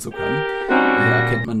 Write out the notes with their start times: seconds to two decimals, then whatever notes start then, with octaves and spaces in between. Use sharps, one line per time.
0.14 G4 A#4
0.70 D3 G3 C4 C#4 D#4 F#4
0.99 A#2 A#6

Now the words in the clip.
zu können. Daher erkennt man